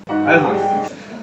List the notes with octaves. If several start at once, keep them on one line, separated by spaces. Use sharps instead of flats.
G#2 F#4 F#5
G4 G5
G3 G#4 G#5
G4 G5